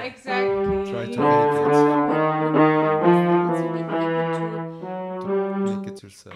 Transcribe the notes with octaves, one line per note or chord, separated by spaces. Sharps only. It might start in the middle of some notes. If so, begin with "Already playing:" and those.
G3
D3
D3
D#3
D#3
F3
E3
E3
F#3
G3